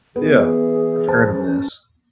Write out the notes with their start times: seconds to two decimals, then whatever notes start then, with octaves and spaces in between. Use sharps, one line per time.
0.16 E3 B3 G#4
1.08 C5 A5
1.31 C#4